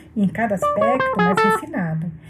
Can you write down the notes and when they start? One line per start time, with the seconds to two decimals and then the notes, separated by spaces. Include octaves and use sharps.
0.62 D5
0.81 C#5
1.00 C5
1.19 G#4
1.37 A4